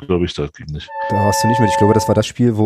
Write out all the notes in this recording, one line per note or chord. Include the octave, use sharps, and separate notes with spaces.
C#5 A5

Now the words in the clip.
glaube ich, da ging nicht. Da warst du nicht mit. Ich glaube, das war das Spiel, wo